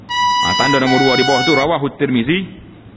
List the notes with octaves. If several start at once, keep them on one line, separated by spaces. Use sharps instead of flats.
B5
F#5